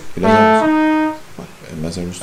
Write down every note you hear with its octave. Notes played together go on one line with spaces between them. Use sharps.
A3
D#4